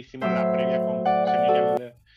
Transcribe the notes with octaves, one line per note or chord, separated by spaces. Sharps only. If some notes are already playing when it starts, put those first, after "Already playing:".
A2 F#3 C5 E5
D5 F#5
D5 F#5
F#4 A4